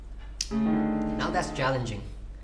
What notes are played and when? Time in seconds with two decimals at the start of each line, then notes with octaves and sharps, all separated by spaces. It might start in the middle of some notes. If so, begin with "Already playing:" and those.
0.51 C#3 A3
0.66 D#3
0.73 D3